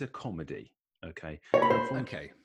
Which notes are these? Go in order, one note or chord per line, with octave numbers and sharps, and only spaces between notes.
C#5
B5
C5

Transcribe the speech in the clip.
a comedy, okay? But unfortunately, Okay.